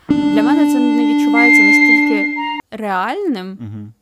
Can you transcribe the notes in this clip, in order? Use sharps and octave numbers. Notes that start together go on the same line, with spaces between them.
D4
C7
A#5